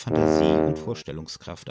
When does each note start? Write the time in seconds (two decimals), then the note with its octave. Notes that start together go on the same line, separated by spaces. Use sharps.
0.10 D#2